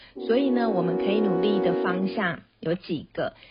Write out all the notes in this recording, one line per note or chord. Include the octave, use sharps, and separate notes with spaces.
A#3 B3 C#4 E4 F#4